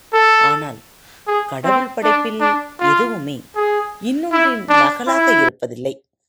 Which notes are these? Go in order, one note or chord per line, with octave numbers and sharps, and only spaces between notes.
A4
G#4
C4
D4
D4
F4
G#4
E4
D4
E4